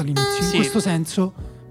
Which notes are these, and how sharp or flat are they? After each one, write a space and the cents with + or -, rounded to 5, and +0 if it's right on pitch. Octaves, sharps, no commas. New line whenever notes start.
G4 +45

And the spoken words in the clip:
all'inizio. In sì. questo senso